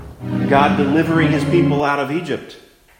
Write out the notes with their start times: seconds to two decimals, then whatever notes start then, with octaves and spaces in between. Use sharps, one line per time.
0.17 F#2 B2 G3 D#4
1.00 F2 D3 C#4 C6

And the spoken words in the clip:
God delivering his people out of Egypt.